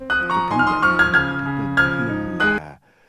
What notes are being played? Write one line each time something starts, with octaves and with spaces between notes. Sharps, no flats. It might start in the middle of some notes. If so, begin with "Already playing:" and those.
Already playing: C4
D#6 F#6
F3
A#5 C#6
D#4 G#5 C6
F6
C6 D#6
F3 C#6 F6
F6 G#6
C#3 F6 G#6
C#3
F3 F6 G#6
D#4
G#3 D#6 F#6